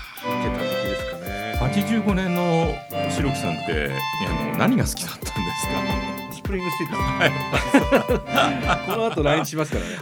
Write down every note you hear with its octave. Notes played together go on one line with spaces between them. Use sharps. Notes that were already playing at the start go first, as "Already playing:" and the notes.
B2 G3 B3 D4 B4 D5
C5 E5
D5 F5
G2 D3 G3
D5 F5
G2 D3 F3 C4 D5 F5
F5 A5
A5 C6
C3 E3 A3 D4
A5 C6
E2 B2 G3 C4
A5 C6
F2 C3 G3 B5 D6
A5 C6
B4 D5
D2 C3 F3 D5 F5
D5 F5